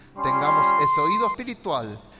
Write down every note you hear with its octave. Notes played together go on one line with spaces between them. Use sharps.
G3 C#4 F4 C6